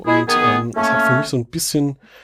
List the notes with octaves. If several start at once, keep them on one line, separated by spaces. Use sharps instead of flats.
G#3 E4 G#4
D#3 B3 G#4
A3 A#3 C#4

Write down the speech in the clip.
Und ähm, es hat für mich so ein bisschen